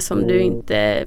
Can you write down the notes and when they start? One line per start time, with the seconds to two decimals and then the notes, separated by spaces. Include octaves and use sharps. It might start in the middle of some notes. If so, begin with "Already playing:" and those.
0.13 A#2